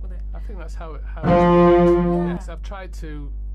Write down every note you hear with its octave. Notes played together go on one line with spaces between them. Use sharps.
F3